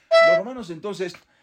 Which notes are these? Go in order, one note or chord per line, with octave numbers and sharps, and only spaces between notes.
E5